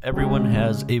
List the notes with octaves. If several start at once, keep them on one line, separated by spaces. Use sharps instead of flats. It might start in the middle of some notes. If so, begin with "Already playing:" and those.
C#3 F#3 G#3 C4 G4